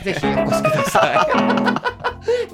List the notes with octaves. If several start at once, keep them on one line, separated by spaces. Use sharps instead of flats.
C#3 G#3 G#4
E5
E5
D#5
C#5
E5
D#5
B2 G#3 C#5